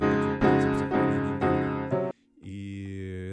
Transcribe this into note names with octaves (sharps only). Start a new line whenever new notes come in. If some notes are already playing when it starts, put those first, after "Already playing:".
Already playing: F2 C#3 G#3 D#4 F#4
F2 C#3 G#3 D#4 F#4
F2 C#3 G#3 D#4 F#4
F2 C#3 G#3 D#4 F#4
C3 F#3 C#4